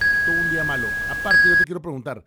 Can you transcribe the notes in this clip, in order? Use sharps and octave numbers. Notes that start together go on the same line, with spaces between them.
G#6
G#6